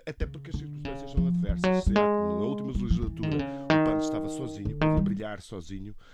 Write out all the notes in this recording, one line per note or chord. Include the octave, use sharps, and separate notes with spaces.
C#3
D3
C#3
F3
F3
F#3
G3
G#3
G3
F3
F3
E3
D#3
D3
C#3
D#3
D3
D#3
G3